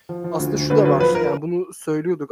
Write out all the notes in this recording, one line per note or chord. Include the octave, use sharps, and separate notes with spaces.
F3
F3
D2
D2
D2 B4
F#3 B4
F3 B4
A#4